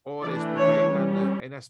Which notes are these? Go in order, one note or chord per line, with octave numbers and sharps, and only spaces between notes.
E3 A3 D4 D5
C#5
G3 C#4